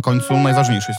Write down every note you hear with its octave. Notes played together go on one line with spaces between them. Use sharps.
C#4
F#4
F#5
F#5